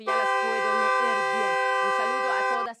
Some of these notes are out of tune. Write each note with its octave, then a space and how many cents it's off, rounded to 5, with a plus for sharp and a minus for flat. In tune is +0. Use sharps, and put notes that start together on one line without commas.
G4 +0 C5 -35